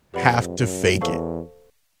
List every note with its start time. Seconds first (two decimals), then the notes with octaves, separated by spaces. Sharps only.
0.14 F2 G4 B4 D5 F#5 B5
0.58 F#2
1.01 E2 A4 C5 F5 A5 C#6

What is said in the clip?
have to fake it.